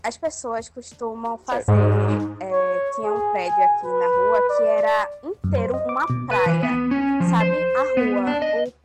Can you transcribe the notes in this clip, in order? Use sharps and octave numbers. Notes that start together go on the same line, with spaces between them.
G#2
C#5
G#4
G#5
B4
D5
F#2
C5
D#5
D6
B2
B4
E3
B3
C#4
F3
C5
B3
D4
D#5